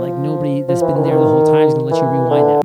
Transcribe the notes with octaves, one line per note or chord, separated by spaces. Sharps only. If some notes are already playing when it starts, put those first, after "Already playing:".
Already playing: F3
F3
E3
D#3
E3
D#3
E3
D3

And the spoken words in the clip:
Like nobody that's been there the whole time is going to let you rewind that